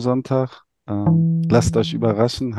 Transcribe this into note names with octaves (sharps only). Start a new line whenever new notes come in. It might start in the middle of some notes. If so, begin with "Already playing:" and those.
E3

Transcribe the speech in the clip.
Sonntag. Ähm, lasst euch überraschen,